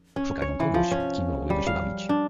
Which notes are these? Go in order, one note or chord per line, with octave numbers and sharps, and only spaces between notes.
C#4
C#5
E3
F3
C#4
G3
F5
D4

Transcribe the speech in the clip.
Szukają kogoś, kim mogłyby się bawić.